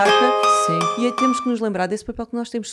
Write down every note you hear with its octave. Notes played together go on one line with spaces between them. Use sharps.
G#4 C5 D#5 D6
D#6
D6
D6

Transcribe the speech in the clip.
marca. Sim. E aí temos que nos lembrar desse papel que nós temos.